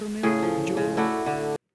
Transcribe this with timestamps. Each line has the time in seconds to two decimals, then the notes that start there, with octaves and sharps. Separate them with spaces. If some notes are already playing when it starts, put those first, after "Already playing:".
0.23 A2 C#3 G#4 F5
0.42 F3
0.77 C#3
0.97 A3 E4 F#4 D5
1.26 D3